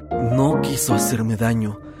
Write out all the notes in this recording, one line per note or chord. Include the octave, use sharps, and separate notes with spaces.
F2 F3 A#3 F5
D#5
C#2 C#3 A#3 C#4 A#4
A#2 G#3 C#4 F4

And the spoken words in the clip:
no quiso hacerme daño,